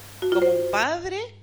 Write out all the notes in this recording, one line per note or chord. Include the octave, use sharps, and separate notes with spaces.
F#4
F4
C5